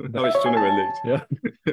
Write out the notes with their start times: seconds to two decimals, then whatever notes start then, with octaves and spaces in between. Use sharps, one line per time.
0.24 E5
0.35 C#5
0.46 G#5
0.57 A5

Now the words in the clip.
Habe ich schon überlegt. Ja.